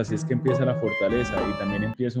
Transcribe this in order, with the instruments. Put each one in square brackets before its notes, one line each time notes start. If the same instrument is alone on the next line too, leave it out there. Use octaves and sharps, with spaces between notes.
[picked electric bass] D#3 E3
[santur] C#5
[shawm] C6
[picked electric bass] G#1 D2 G#2 [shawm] G4
[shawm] D5 [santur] E6
[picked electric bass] A1 [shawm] A5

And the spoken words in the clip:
así es que empieza la fortaleza y también empieza